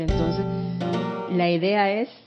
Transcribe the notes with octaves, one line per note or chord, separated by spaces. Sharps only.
B2 F3 G3 G4 A4
G2 G3 F4
F#3 G3 A#3